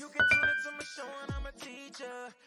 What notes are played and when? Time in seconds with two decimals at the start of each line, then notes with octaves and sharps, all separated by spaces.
0.20 F#6
0.31 D7
0.43 G6